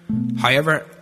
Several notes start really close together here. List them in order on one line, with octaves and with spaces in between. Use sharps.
A3 B2 B3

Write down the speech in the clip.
However,